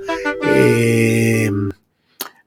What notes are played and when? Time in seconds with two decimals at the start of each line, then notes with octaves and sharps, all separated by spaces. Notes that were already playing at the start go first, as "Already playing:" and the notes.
Already playing: G4
0.08 E4 B4
0.24 D4
0.34 E4
0.42 D4
0.59 F#4
0.83 D4
1.09 G4
1.34 D4